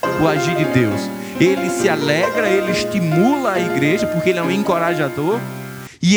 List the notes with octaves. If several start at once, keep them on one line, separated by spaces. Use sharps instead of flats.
C#3 F3 G#3 C5
G4
F4
F4
D#4
C#4
D#4
A#2 G3 C#4
C4
C#4
F4
F4
A#2 F3 G#3 G4
A#4
C5
D#4
F4
D#4
A#2 G#3 D#4
F4
A#2 F3 G#3 F4
F4
D#4
D#4
C#3 F3 G#3 C#4
D#4
F4
C3 G3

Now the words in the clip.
o agir de Deus, ele se alegra, ele estimula a igreja, porque ele é um encorajador, e